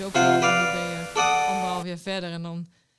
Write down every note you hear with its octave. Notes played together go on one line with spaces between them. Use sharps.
C3 F4 C5 F#5
B4 D5 F5
A4 D5 F#5 D#6